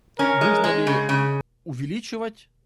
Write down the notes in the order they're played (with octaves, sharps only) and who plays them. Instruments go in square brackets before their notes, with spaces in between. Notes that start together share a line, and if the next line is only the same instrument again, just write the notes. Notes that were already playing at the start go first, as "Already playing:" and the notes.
[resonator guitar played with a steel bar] C#4 [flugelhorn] A#4
[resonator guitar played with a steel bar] G#3
G#3
C#3
C#3